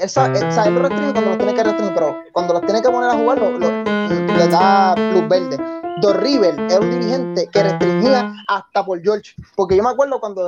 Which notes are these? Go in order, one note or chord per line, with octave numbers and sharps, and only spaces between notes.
C3
E3
F3
G#3
A3
B3
E4
F4
E4
F4
D4
B3
A3
G#3
F3
G#3
F3
G#3
A3
C4
E4
F4
E4
E4
A3
F3
E3
F3
G#3